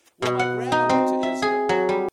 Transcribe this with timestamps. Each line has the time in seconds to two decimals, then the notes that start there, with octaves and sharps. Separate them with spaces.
0.22 B2
0.39 F#5
0.72 D#4
0.89 C4
1.23 E5
1.42 G#4
1.69 F#3
1.89 G3